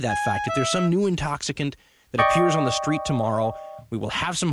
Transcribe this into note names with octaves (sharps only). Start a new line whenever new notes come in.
G#5
E5
D5 D#5 G5 C#6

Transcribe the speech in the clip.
that fact. If there's some new intoxicant that appears on the street tomorrow, we will have some